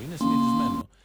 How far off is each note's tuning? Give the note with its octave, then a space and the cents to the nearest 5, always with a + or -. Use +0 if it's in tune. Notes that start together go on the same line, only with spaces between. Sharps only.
A#3 +0 C#4 +0 C6 +0